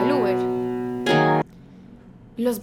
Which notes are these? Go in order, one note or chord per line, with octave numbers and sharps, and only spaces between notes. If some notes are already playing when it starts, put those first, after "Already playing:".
Already playing: B2 F#3 B3 F#4 F#5
D#3 F#3 A#3 G#4 G#5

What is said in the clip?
el Uber. Los